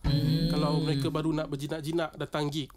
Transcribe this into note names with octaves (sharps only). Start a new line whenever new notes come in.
D#3 C#4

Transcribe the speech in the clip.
Hmm. Kalau mereka baru nak berjinak-jinak datang gig.